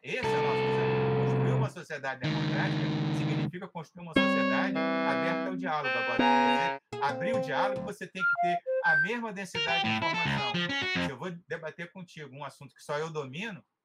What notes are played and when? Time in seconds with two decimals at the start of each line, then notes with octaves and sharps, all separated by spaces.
0.24 C2 A4
2.24 C#2 D#3
4.16 G3 C4 C#5
4.75 E3
5.84 C4
6.19 C#3 B3 G#5 A#5
6.93 G#4
7.09 C4
7.34 C4
7.76 D2
8.20 F6
8.37 F5
8.66 C5
8.84 G6
9.55 A#4
9.68 G4
9.84 A2
10.02 E4
10.14 A4
10.25 C#2
10.38 G#4
10.54 F3
10.69 C#4
10.82 F#4
10.95 F2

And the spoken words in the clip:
Esse é o nosso desafio. Construir uma sociedade democrática significa construir uma sociedade aberta ao diálogo. Agora, para você abrir o diálogo, você tem que ter a mesma densidade de informação. Se eu vou debater contigo um assunto que só eu domino,